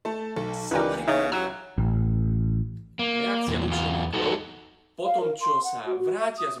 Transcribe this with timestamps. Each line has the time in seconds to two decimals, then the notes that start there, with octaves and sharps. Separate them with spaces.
0.05 A3 A5
0.36 B1 A4
0.71 C#2 E3 D#4 F4 G4 A#4 B4 D5
1.07 C#3 D#4 C#5 E5
1.32 F#3 A#5 E6
1.78 A1
2.99 A#3
3.48 E2 A#2
3.67 E2 F4
4.13 D#4 F#4 A4
5.06 F5
5.21 A#4
5.41 C6
5.64 F#5
5.86 F#4
5.99 F#4
6.19 E5
6.38 D#6